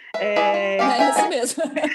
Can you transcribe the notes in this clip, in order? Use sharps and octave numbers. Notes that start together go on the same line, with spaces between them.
B4 E5
E4 G#4 B4 D5 D#5
F4
G#3 G4 D5 F5
A#4 C#5 E5 G5 G#5
D#4 F#4 D#5 G#5